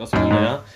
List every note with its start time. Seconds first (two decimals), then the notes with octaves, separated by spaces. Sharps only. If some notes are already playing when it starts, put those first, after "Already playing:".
0.13 F#2 D#4
0.31 G#2